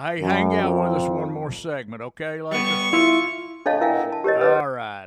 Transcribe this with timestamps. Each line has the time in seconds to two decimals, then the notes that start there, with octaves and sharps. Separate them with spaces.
0.20 F#2
0.63 F2
2.51 G3 B3 C#6
2.93 E4 F4 E5
3.66 D4 A4 C#5 D#5 F5 A5
3.81 E4 A#4 E5 F5 G5 G#5
4.12 A5
4.24 G4 A#4 C#5 D#5
4.41 B4 C#5 D#5